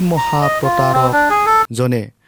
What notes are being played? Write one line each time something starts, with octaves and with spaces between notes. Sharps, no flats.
A#5
D#5
F4
C4
D4
G#4
A4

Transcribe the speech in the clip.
মহাপ্ৰতাৰকজনে